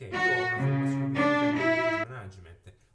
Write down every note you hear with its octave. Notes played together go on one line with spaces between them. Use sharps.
F#4
C#3
D4
E4